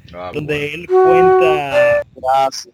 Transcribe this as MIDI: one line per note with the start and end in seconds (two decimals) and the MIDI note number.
0.89 1.55 66
1.73 1.97 74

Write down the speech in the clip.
Ah, donde bueno. él cuenta Gracias.